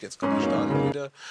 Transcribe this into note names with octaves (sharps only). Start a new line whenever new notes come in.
G#2 C#4
D#4
F#3 A#3 C#4
G#2 D#3
C#3 F#3 A#3